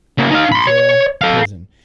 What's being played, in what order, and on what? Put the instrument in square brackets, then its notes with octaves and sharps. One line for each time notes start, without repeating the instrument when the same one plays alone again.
[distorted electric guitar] C#3 A#3
D#4 F5
B5 C6
C#5
A4 F5